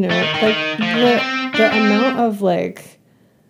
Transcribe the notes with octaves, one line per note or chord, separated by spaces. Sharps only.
A3
D#3
D#3
D#3
F3
D#3
A3
C4
D4
C4